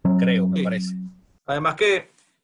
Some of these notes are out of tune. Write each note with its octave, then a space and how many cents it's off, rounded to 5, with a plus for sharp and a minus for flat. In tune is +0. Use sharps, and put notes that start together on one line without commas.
F#3 +0 C#4 -40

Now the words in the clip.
creo, me parece. Además que